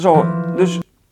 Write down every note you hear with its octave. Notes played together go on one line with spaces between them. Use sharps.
E3 F3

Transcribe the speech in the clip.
Zo. Dus,